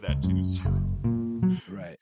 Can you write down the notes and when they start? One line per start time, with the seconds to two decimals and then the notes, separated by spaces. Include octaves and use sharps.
0.09 C#2
0.24 F#2
0.65 F#1
1.04 A#2
1.43 F#3